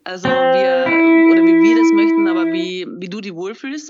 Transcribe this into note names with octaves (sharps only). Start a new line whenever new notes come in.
C4
E4